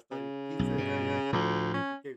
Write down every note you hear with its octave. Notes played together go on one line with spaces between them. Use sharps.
C#3
B1
G2 B2
D2 A2 F3
C#4